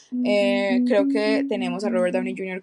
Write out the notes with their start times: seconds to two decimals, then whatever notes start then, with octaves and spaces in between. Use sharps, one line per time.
0.13 B3
0.41 B3
0.70 B3
0.98 C#4
1.26 C#4
1.54 B3
1.83 A#3
2.11 B3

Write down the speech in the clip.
Eh, creo que tenemos a Robert Downey Jr.